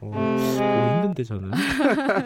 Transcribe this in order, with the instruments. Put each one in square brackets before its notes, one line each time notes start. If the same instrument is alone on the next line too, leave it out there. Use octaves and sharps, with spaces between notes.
[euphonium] C3 [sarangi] A3
[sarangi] G#3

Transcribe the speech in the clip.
어, 보기 힘든데 저는.